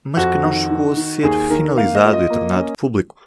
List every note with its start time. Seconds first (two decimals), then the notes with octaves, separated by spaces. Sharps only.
0.17 F2 F#4
0.44 D#3
0.70 D#3
0.97 D#3
1.23 D#2 G#4
1.50 D#3 A#4
1.77 A#3 F5
1.95 D#5
2.04 F4
2.13 D#5
2.30 A#3
2.56 C#4